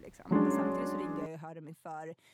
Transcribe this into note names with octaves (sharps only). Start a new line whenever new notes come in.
F#3 G#3 C#4 D4